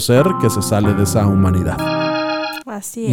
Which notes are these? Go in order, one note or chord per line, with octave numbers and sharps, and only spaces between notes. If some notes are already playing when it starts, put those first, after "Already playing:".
B1 F3 C4
F#2 C3 E3 G3
D#4 G#5 F6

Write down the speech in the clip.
ser que se sale de esa humanidad. Así es.